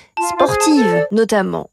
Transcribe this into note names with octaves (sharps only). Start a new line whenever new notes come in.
F4 A5
F4 C5
G#4
A5
G#4
A4
C5
D5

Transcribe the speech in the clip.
sportives notamment.